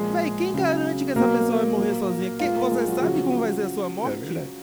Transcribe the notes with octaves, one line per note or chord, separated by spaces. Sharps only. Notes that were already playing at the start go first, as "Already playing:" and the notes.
Already playing: A#2 F3 G#3 G#4
C#3 F#3
B2 F#3 A#3 A#4
A#2 F#3
A#2 G#3 F4 F5
A#3 A#4
G#3 G#4
F#3 F#4
G#4
C#3 F3 F#3 F#4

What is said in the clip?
Véi, quem garante que essa pessoa vai morrer sozinha? Quem, você sabe como vai ser a sua morte? verdade.